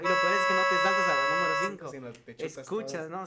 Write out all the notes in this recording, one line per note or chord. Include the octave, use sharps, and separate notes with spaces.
C#5 B5 E6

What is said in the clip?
Y lo peor es que no te saltas a la número 5. Escuchas, ¿no?